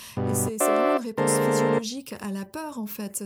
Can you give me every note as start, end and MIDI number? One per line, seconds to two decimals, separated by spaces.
0.17 0.48 43
0.17 0.48 47
0.60 0.97 62
0.60 0.97 66
0.60 0.97 72
0.60 0.97 74
0.60 0.97 76
1.18 1.78 50
1.18 1.78 56
1.18 1.78 58
1.18 1.78 69
1.18 1.78 70
1.18 1.78 72